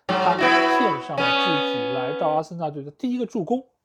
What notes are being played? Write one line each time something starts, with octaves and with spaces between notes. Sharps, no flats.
G#2 F#3
B3 E4 F#4
B3 C#4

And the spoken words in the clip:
他献上了自己来到阿森纳队的第一个助攻，